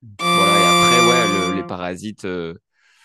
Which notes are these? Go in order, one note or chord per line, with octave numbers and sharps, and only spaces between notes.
F3 D6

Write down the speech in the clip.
Voilà, et après ouais, le- les parasites euh,